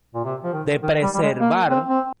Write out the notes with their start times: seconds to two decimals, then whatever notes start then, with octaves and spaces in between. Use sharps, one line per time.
0.15 A#2
0.25 C3
0.44 F3
0.53 D#3
0.83 D#3
1.03 G3
1.14 G3
1.22 G#3
1.41 A#3
1.70 C4
1.89 C4